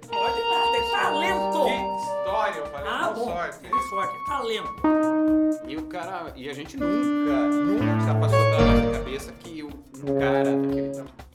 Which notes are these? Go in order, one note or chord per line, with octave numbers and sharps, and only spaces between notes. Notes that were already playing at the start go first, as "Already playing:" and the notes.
A#4 A#5
G3
D5
C#6
D#4
D4
A2
C#5
G1 D#3 A#3 D5
C#3